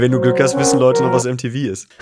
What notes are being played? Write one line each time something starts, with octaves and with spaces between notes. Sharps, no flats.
F#3 C5
C4 C#4 A#4 F#5
F3 F#3 A#4